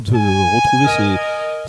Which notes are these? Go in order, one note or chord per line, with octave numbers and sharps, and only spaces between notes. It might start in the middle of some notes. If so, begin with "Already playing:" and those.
G#5
A#4 D#5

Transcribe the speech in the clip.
de retrouver ces,